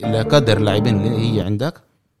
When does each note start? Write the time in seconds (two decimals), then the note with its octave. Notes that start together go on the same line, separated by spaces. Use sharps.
0.03 D2 D5 F5
0.26 A3
0.47 D3
0.70 E1
0.92 E1
1.14 D3